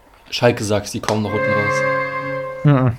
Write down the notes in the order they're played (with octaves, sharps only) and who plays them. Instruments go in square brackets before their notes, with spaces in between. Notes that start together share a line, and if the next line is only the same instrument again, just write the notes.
[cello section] C#3 C5 C#5